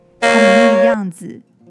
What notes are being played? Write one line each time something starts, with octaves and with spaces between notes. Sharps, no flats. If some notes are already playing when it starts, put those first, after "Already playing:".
A#3 C#5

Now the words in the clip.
他的那个样子，